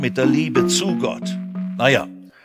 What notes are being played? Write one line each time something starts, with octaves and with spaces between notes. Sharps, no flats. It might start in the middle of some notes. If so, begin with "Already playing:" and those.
Already playing: F#3
B3 D#4
F#3 F4
A#3
F#3
F#3
C#4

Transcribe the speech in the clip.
mit der Liebe zu Gott. Naja,